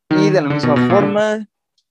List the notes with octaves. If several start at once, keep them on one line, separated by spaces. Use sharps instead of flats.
D#3
D3
B2
B2
A#2
D3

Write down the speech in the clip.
y de la misma forma